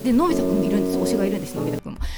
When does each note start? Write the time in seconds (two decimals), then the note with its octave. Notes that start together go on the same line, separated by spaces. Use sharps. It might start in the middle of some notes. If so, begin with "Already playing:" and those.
Already playing: C#3 F#3 A3 C#4 G#4
0.29 F#2 F#3 A3 E4 A4 C#5
0.92 B3 F#4 A4 C#5
1.56 B2 G#3 D4 A4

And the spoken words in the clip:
でのび太くんもいるんです。推しがいるんですのび太くんも。